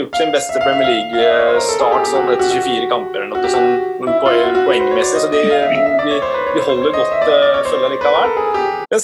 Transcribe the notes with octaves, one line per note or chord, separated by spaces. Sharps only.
F5
E5
F5
E5
F5
F5
E5
D#5
C#5
C5
A#4
A4
G#4
G4
G4
F#4
G4
F#4
F#4
F#4
G4
F#4
E4
F4
F#4
F#4
B4
C5
C#5
D5
D#5
D#5
F5
E5
E5
E5
D5
C#5
C5
B4
C#5
C5
C5
C#5
D#5
E5
D5
D#5
D5
C#5
C5
B4
A#4
A4
G#4
G4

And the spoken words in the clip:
gjort sin beste Premier League-start sånn etter 24 kamper eller noe sånn poeng, poengmessig, så de, de, de holder godt uh, følge likevel. Den